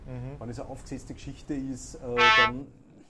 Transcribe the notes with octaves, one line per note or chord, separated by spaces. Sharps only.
A3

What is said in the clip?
Mhm. Wenn es eine aufgesetzte Geschichte ist, äh, dann